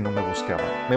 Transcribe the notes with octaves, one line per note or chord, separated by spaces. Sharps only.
B4
D4 A4 D5
B3
D2 B4 E5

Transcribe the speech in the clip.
no me buscaban. Me